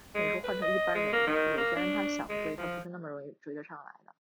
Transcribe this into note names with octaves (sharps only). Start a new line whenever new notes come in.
G#3
B4
D#5
G#3
A#3
D#3
A#3
D4
G#3
F3